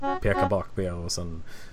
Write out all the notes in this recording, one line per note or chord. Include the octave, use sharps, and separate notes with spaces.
C#4 F#4
C#4 F#4